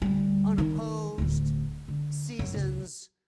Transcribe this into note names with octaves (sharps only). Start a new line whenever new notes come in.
D2 G3
D#3
D1 D2
D3
F#2
C#2